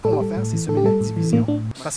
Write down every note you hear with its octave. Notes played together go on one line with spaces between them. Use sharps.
A2 A4
G4
G3 A4
A2
E3
A2 A4
G4
G3 A4
A2
E3
A2 A#3
A2 D4